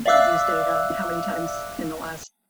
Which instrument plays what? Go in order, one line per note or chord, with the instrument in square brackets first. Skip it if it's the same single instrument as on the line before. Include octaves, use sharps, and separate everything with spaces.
[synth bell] D5 E5 F5 D6 E6 F#6